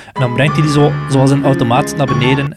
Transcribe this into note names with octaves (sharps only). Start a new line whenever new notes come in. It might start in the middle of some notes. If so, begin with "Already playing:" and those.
G#3 B5
D2 D6
D2
C#3
F3
G#3
D2 C#6
A5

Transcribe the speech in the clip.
En dan brengt hij die zo, zoals een automaat naar beneden.